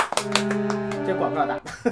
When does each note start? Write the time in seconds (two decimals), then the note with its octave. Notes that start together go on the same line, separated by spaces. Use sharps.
0.17 C3 G#3
0.98 D4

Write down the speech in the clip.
这广告打的。